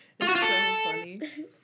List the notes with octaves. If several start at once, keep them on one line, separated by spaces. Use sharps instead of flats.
F4
F#4
F4
A4